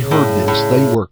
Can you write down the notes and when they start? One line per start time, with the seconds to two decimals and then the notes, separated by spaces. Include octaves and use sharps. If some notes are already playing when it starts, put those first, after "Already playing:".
Already playing: C#3
0.11 A2
0.48 A2